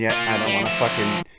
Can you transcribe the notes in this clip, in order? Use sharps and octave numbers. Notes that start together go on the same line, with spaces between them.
A#3 F4
G3
F3 E5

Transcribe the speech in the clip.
yet. I don't want to fucking